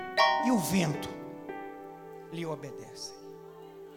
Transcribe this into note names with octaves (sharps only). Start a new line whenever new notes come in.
D#5 E5 G5 A#5 C6 C#6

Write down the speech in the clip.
e o vento lhe obedecem.